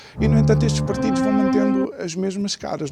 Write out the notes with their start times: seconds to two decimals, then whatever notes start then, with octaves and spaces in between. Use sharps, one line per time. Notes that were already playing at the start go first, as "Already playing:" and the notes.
0.16 D2
0.87 C4